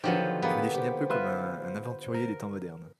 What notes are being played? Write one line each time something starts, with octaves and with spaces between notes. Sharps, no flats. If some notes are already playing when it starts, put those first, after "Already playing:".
D3 D#3 F3 F#3 B3 G4 C5
A#3 B3 G#4 B4
G4 C5
F4 B4 E5
A#4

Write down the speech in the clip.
Je me définis un peu comme un, un aventurier des temps modernes.